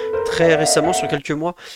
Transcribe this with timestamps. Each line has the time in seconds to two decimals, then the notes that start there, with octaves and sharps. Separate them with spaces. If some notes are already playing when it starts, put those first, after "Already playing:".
Already playing: A4 B4
0.13 A#4 C5
0.41 D5 E5
0.55 F#5
0.63 D#5 F5
0.84 E5 F#5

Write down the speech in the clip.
très récemment sur quelques mois.